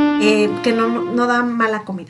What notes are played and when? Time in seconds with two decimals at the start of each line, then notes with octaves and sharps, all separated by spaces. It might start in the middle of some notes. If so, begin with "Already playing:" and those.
Already playing: D4
0.46 F4